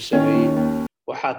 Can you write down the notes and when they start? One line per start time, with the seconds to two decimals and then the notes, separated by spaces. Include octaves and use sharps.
0.13 D#3 C#4 C#5
0.34 D#2
0.56 D#2